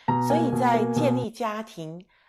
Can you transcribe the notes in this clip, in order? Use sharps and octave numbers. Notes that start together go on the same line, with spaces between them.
B2 A#5
A#3 G#5
B2
A#3
B2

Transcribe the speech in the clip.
所以在建立家庭，